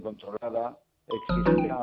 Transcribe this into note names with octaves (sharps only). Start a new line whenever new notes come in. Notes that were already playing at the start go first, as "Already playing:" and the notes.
B5
G1 F3 D#6 F6
E3 F#3 C#4 D#4 F4 B4
G5